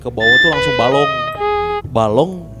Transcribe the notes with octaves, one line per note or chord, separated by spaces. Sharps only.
A6
B4
D#5
G#4